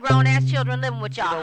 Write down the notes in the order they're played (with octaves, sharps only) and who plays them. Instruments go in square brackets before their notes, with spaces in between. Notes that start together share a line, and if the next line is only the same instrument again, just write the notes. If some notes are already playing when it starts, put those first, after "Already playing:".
[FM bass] C3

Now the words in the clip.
grown ass children living with You y'all,